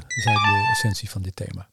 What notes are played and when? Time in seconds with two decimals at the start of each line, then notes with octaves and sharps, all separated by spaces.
0.10 B6
0.19 A#6
0.27 G#5
0.36 D6
0.44 A5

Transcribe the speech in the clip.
Dat is eigenlijk de essentie van dit thema.